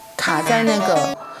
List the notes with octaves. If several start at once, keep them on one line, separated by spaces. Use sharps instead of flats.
E4
D#3
D4
F#3
C#4